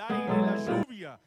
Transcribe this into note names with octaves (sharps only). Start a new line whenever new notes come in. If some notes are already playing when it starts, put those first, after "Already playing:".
B3 G#4 D#5
F#3 G#3 A4
E4
A#2 G3 G#3 D5